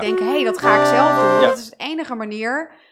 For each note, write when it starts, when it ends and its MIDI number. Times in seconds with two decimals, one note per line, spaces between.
0.06 0.55 66
0.63 1.44 48
0.63 1.44 62
0.63 1.44 67
0.63 1.11 74
1.16 1.53 72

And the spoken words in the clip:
denken, hé, hey, dat ga ik zelf doen. Want Ja. dat is de enige manier